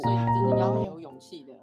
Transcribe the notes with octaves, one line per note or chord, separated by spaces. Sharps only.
A#2 A#5
A#5
G3 C4
D#5